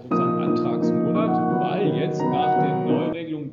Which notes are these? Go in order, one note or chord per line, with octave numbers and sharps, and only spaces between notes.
A#2 F3 A#3 D#4 D#6
A#2 F3 A#3 D#4 D#6
A#2 F3 A#3 D#4
A#2 F3 A#3 D#4 C#6
F#5
F#5
D#3 F#3 B3 F#5
D#3 F#3 B3
D#3 F#3 B3 A#5
F#5
F#5
D#3 F#3 B3
B2 A#3 D#4